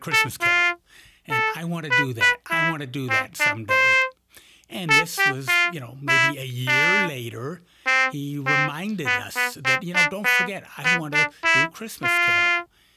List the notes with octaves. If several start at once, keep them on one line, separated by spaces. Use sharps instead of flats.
A4
F4
A4
B4
B4
E4
C4
D4
C5
A4
G4
F4
E4
D4
C4
C4
B3
B3
C4
D4
B3
B3
D4
E4
F4